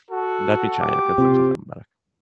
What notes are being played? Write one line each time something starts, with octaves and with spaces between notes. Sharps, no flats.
F#4 A4
G4 D6
C3 F4